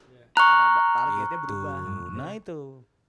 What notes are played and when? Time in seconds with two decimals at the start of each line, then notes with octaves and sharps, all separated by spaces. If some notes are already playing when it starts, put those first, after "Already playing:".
0.37 A#5 C#6 F6 F#6